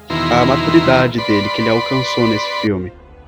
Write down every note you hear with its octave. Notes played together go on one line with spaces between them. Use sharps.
E2 B2 D#3 E4 A#5 C6
B4 D5 B5 C6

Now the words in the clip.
a maturidade dele que ele alcançou nesse filme.